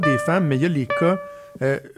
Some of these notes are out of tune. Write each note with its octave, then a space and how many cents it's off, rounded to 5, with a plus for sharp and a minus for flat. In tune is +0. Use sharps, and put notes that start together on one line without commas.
D5 +15
D5 -35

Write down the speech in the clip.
des femmes, mais il y a les cas, euh,